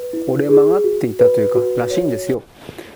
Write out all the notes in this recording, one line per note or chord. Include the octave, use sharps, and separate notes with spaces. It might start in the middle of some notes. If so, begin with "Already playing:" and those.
Already playing: B4
E4
G#4
F#4
B4
F#4
C#5